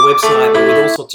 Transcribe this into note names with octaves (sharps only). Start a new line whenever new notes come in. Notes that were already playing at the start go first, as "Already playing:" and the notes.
Already playing: D6
A3
E4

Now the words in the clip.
website where with all sorts